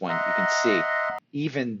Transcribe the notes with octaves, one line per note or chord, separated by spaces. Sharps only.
D#5 E5 F#5 A#5 C6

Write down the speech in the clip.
one you can see, even